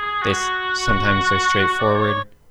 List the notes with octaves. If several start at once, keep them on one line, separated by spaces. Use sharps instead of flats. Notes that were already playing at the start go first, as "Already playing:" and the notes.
Already playing: G#4
F#4
F#4
D5
C#5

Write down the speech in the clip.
they sometimes they're straightforward,